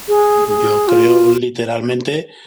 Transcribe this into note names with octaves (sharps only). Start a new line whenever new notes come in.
G#4
G#4
F4